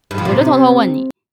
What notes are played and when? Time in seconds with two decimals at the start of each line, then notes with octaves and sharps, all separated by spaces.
0.11 G2
0.18 F3
0.25 C3